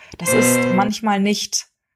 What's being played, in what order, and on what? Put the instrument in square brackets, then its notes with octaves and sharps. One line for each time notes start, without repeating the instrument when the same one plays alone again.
[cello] B2 C5